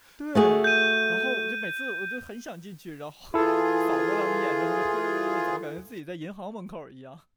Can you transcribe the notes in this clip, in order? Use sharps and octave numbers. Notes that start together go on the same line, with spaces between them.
A3 F#4 G#4
G6 D#7
E3 E4 F4 G#4 A4